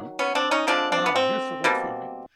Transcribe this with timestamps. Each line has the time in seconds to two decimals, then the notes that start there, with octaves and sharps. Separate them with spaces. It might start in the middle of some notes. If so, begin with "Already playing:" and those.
Already playing: D#3 F#3
0.19 B3 C#4
0.35 C4 D4
0.51 C#4 D#4
0.67 D3 F3 G#3 C4 D4
0.92 C4 D4
1.06 B3
1.16 C4
1.64 B2 G3 A#3